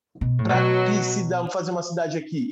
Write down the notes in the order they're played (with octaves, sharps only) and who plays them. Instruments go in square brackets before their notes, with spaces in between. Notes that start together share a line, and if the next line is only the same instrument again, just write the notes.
[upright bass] B2
A2
[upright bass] B2 [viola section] F#3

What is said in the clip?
para que se dá fazer uma cidade aqui.